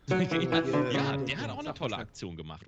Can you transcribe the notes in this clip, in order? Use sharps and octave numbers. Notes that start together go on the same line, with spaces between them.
F#3
E3
E3
D3
C#3